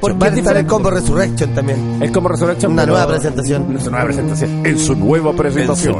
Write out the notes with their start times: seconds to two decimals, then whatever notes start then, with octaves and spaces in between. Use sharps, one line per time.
0.08 F#3
0.24 D#3
0.38 F3
0.52 D#3
0.70 B2
0.85 A#2
1.00 A#2
1.16 A#2
1.61 A#2
2.42 B2
2.53 A#2
2.98 B2
3.44 C#3
3.56 F3
3.67 C#3
3.78 B2
3.91 C#3
4.00 D#3
4.05 C#3
4.20 D#3
5.27 F3